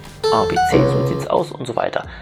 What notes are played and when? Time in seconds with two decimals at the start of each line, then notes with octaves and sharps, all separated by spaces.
0.24 A4
0.38 E2
0.56 F#5
0.72 C#2 C3 B4 C#5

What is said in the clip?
A, B, C, so sieht's aus und so weiter.